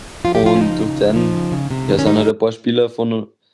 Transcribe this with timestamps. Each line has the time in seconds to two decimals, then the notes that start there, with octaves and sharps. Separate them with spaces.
0.25 F3 F4
0.35 G4
0.43 F3 F4
0.56 C#4
0.61 C#3 D#4
0.79 C#3
0.98 F3
1.16 F3
1.34 C#3
1.52 C#3
1.71 C3
1.88 D#3
1.99 C#4
2.07 G3 D#4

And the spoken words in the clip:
Und durch den ja, sind halt ein paar Spieler von